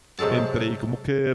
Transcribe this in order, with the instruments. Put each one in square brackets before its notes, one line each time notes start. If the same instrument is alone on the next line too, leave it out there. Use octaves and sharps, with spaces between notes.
[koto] C3 F#3 G#3 A4 A5